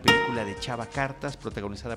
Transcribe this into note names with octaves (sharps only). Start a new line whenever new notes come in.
A#4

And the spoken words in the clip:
película de Chava Cartas protagonizada